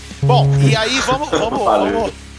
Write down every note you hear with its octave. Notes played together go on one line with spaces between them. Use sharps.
C#3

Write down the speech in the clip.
Bom, e aí vamos, vamos, vamos,